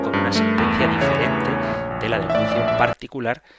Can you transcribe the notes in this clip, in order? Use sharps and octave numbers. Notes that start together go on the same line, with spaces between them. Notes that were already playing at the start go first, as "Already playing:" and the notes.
Already playing: G2 F3 A3 C#4 A#4
G2
A3
E2
E3
C#3 C#5
A3
E2
A#1
A#1
E3
E5
A2 D5
D5
A#1
E5